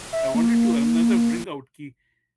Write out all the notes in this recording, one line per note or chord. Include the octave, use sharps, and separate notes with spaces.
E5
A#3